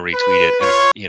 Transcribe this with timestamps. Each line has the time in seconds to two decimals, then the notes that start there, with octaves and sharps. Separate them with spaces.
0.12 B4
0.59 F4 C#5